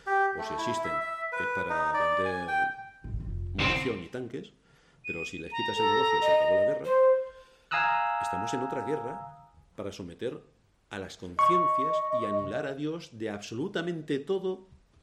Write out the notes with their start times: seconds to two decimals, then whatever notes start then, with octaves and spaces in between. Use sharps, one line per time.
0.06 G4
0.39 A3
0.58 E4
0.84 E5
1.01 E5
1.32 B4
1.70 D#4
1.94 D5
2.25 G#5
2.48 G5
3.04 A1
3.20 F1
3.59 C2 D3 C4 E4
5.05 D#7
5.52 A#5
5.76 A4
6.21 D#5
6.85 C5
7.71 F5 G#5 A#5 D#6 E6 F#6
11.39 D#5 C#6